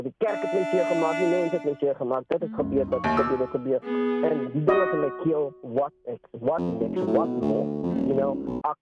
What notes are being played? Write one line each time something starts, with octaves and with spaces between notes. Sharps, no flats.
D4 E5
C#2 F#2
D#4 F5 C#6
D#2 D#5 E5
F#4 D6 E6
B3 G#4
F#4 D#5
F2
F1
F#3
A2
B2
D2
D2
F2
D#1
F1
C#2
B1